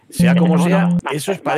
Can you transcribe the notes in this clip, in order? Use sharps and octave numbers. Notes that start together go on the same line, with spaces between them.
F3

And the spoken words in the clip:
sea como Bueno, sea, eso es, vale.